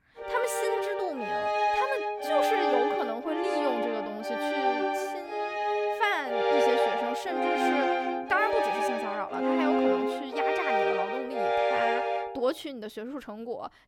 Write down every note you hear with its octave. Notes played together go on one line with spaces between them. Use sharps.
G4 A#4 D5
G#4 D#5 G#5
D4 G#4 D5 G5
D4 F4 G#4 D5
D4 G4 D5 G5
G#4 D#5 G#5
G4 A#4 D5 F5 G#5
C4 F4 G#4 C5 G5
D#4 G4 D5 G#5
C4 F4 G#4 C5 F5
G4 A#4 D#5 G5
G4 A#4 D5 F5 G#5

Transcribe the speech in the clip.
他们心知肚明，他们就是有可能会利用这个东西去侵犯一些学生，甚至是当然不只是性骚扰了，他还有可能去压榨你的劳动力，他夺取你的学术成果，